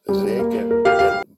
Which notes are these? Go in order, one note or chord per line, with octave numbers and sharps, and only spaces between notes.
G3
G3
A#3
A#4
A#4
G4 F5
G4 F5